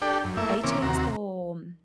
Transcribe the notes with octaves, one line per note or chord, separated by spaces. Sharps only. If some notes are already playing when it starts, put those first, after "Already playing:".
D4 G4 A4 D5 G5
F#2
A3 A#3 E4 E5
C3 E3 A#3 C#4 D6
D#2 C3 F#4 A#5